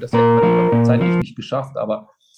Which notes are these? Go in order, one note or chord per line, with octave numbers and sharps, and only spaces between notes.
A#2 A#4
F3
A#2
F3